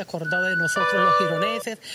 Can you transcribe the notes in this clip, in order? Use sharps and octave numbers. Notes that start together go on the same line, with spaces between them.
F#6
B4 D5 D6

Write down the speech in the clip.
acordado de nosotros los gironeses,